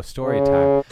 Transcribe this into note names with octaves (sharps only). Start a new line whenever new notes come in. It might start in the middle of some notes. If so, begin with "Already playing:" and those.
C#3